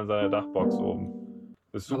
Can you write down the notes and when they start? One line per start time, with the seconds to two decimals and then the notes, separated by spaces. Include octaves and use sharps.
0.22 D4
0.59 G3 A#3 B3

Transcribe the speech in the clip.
in seiner Dachbox oben. Ist super.